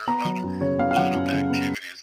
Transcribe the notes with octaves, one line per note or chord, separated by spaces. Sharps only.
B3 A#5
F#3
F#2
C#3 C#5
B3 F5
F5
F#3 F#5
F#2
C#3
B3